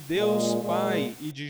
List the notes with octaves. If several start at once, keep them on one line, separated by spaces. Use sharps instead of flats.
A#2 G#3
A#2 G#3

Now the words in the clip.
Deus Pai e de